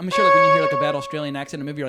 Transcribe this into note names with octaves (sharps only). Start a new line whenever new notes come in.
C#5